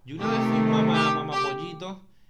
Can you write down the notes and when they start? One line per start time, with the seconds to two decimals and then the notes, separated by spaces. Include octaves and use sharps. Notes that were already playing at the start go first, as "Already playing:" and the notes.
0.21 C3 D#3 A3 G4
0.95 G4
1.33 G4